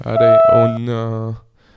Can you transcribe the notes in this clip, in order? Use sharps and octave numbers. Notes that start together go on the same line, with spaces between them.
E5